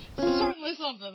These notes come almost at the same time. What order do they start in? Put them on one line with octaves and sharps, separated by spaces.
C#4 F4 C4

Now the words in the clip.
certainly something.